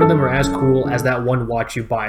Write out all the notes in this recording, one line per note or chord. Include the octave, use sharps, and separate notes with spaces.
F#2 A4
C#4
C#3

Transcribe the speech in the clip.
of them are as cool as that one watch you buy.